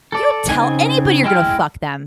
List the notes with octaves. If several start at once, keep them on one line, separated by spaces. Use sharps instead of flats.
A4 D5
C#3 C4 D#4 G#5
G#3 E4 G5 F6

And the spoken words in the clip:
You don't tell anybody you're gonna fuck them.